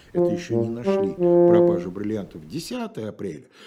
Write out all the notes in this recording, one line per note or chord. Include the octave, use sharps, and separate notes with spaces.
F3
A#2
G3
F3